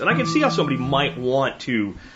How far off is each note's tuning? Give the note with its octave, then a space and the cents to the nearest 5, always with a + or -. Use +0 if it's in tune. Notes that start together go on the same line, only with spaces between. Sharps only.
E3 +0 D6 +0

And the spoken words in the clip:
And I can see how somebody might want to